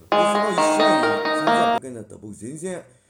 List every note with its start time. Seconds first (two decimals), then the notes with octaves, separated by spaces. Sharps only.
0.12 G#3
0.35 G#3
0.58 D#3
0.80 D#4
1.03 A#4
1.25 D#4
1.47 A#3